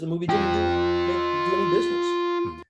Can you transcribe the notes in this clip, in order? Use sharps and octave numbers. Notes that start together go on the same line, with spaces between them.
F4 G5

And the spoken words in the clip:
the movie didn't do make do any business. Hmm.